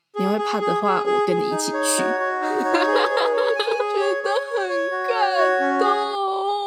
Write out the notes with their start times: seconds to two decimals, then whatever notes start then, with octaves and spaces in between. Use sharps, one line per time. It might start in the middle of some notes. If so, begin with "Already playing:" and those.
0.15 G#4
0.38 G#4
0.61 G#4
0.83 G#4
1.06 G#4
1.29 G#4
1.51 D#4
1.74 C#5
1.97 F#4
2.20 F#4
2.42 D#4
2.65 C#5
2.87 G#4
3.10 G#4
3.33 C#5
3.56 G#5
3.79 G#4
4.01 C#5
4.23 C#5
4.47 C#5
4.69 C#5
4.91 F#4
5.15 C#5
5.37 F#4
5.60 C#4
5.82 G#4